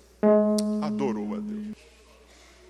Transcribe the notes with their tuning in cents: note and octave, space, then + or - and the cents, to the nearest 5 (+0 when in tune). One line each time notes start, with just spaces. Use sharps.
G#3 +30